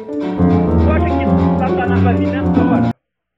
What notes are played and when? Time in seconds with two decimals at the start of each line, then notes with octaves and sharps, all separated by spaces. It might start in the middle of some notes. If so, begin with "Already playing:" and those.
Already playing: A3
0.08 D4
0.23 F#3
0.38 F2 D3
0.52 G#3
0.66 E2 A#3
0.81 G3
0.96 F4
1.10 C#4
1.25 F2 G3
1.39 C#4
1.55 G3
1.69 F#4
1.83 F#2 G4
1.98 G4
2.13 D4
2.27 D4
2.42 F2 F#3
2.57 B3
2.71 A#2